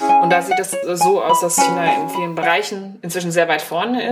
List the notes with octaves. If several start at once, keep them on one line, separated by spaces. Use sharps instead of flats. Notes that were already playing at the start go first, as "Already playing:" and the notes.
Already playing: C#4 E4 G#4
G#5
F#5
F#5
C#5
G#5
B5
C#4 F#4 B4 G#5
G#5
B5
F#5